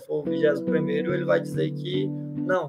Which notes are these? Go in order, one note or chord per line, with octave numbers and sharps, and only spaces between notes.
F#3 B3 E4 B4
F#3 B3 E4 B4
D3 B3 D4
D3 B3 D4
D3 B3 D4
D3 B3 D4